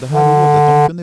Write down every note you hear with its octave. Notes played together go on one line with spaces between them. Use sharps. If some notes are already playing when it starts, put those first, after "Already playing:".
D3